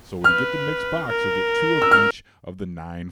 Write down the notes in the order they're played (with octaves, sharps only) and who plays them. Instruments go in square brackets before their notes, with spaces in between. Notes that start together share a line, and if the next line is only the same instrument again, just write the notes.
[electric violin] B4 [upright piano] F6
[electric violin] A#4
[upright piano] E6
F6